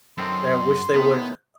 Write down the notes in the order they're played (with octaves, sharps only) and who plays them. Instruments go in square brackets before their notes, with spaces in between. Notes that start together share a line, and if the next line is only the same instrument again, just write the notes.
[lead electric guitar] F#2 [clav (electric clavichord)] D#3 C4 A4 [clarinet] C6
[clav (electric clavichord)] A2 D#3 [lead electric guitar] B3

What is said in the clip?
that, I wish they would